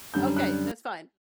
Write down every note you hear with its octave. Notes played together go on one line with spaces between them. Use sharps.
F#2 D3 G3 D4 G6
F#6